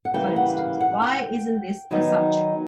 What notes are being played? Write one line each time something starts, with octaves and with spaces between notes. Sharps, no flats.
F#5
C#3 E3 G3 A#3 G5
F#5
F5
F#5
G5
D#3 F#3 B3 D#4